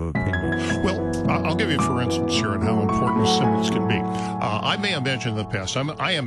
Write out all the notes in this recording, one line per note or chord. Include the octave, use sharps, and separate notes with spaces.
F#2 B6
G#6
E3 B3
G#6
F#2 G#6
E3 B3
F#2
E3 B3
F#2 D6
E3 B3
A2
F#3 A3
A2 C#6
B5
F#3 A3
F#5
A2 G#5
F#3 A3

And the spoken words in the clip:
of opinion. Well, I'll give you, for instance, here on how important symbols can be. Uh, I may have mentioned in the past, I'm, I am